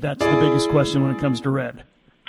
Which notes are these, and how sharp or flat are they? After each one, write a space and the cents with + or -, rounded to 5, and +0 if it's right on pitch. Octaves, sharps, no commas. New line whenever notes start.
E4 +20 G#4 +15 D5 +0